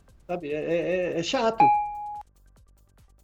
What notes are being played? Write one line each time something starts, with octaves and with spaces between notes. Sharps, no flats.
G#5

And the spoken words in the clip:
Sabe? É, é, é chato.